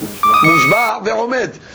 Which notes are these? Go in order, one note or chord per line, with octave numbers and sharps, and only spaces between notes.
D6
D#6
C#7